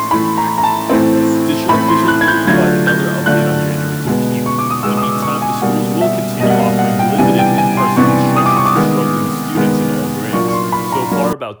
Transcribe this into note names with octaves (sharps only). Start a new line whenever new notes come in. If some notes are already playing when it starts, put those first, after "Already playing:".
Already playing: A2 E3 A3 C6 C#6
A2 E3 A3 B5
A#5
A#5
A5
A2 E3 A3 C4
A2 E3 A3 C4 B5
C6
F#6
G#6
G6
D3 F#3 A3 D4 F4 G#6
G6
D3 F#3 A3 D4 F4 F#6
B2 G#3 B3
C#6
D6
D#6
B2 G#3 B3 E6
D#6
D6
C#6
G#5
B2 G3 A#3 F#5
E5
B2 G3 A#3 D#5
F#5
F5
F#5
G5
C3 E3 G3 B3 D4 G#5
G5
G#5
C6
C3 E3 G3 B3 D4 C#6
D#6
D6
C#6
D6
D#3 G#3 B3
D#3 G#3 B3
A#2 F#3 A#3 D4 F4 C#6
C#6
C6
B5
A#5
A#2 F#3 A#3 D4 F4